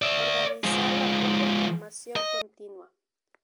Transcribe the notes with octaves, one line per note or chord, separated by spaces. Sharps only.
D5 E5
F3 G#3
D#5